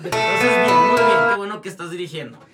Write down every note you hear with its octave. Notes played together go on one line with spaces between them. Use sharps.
A3
B3
E4
A#3